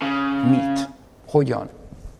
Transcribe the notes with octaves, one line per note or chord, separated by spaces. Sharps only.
C#3